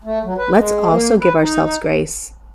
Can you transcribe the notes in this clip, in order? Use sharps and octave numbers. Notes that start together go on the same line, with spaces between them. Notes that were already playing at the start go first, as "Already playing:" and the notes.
A3
F#3
B4
G#3
A#3
B4
D#4
D#4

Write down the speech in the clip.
let's also give ourselves grace.